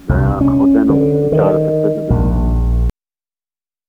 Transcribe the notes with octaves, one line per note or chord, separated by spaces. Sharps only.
C2
C#4
D3
D#3
A#1